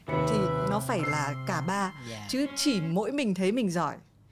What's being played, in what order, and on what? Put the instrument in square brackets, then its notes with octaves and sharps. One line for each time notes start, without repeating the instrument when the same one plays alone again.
[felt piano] D#2 C#7 [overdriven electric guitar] C3 [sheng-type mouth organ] B4 E5 B5
[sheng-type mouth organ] C6 [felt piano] E6 C7
[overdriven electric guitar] C#4